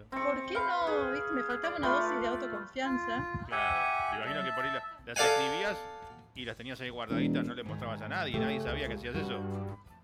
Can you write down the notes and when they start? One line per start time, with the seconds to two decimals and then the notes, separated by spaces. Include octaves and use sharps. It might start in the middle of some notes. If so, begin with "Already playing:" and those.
0.12 C4 C#6
0.55 B4 F5
0.87 G#4
1.63 D5
1.83 A3 F4 B4
2.84 F4
3.52 G4 E5 F#5 G#5
4.26 E5 A5
5.16 A4 D5 F5 F#5 G#5
7.10 E1
7.66 G#2 D#3
8.34 C#3 A3 G4
8.67 C#2
9.14 G2 G3 F#4